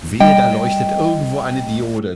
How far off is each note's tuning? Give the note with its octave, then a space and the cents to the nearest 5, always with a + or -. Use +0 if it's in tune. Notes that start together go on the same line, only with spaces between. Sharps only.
G3 +0 D#5 +0 G5 +0